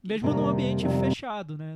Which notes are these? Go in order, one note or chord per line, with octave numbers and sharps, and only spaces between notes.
F2 C3 D#3 G3 A#3
F2 C3 D#3 G3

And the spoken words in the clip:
Mesmo num ambiente fechado, né?